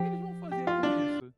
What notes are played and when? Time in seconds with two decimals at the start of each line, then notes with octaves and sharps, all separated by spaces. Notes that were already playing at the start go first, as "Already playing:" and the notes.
Already playing: F3 G4
0.51 G4
0.67 F4
0.83 D4